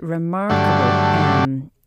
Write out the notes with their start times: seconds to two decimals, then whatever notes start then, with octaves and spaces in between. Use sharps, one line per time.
0.49 G2 D3 F#3 A3